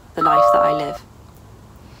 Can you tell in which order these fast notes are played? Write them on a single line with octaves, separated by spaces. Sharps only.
E6 D#6 F5 C#6 D5